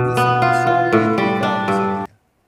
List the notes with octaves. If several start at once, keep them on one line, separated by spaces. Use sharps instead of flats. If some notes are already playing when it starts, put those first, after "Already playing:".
Already playing: B2 D4
B3
F4
F4
A2
G3
D4
G2